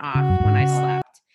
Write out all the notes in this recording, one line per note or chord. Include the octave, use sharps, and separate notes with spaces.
C#3 F#4
F#2
F#2
G#2
C#3